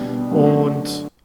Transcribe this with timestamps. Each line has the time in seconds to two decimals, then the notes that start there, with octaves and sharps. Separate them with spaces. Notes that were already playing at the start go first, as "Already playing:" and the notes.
Already playing: B2 G3 B3 D4
0.31 F#2 D3 A3 D4 F#4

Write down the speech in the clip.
Und